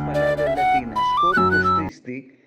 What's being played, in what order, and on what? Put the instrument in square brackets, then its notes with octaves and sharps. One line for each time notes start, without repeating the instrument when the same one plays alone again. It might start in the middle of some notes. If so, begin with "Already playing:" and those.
Already playing: [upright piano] D2 D3
[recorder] D5
D5
E5
F#5
B5
D6
F#6
[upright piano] F#2 F#3 [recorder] E6
[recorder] F#6
E6